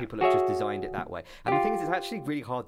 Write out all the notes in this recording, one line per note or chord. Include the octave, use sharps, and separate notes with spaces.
F#4 G#4 C#5 E5
F4 G4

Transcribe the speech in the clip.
people have just designed it that way and the thing is it's actually really hard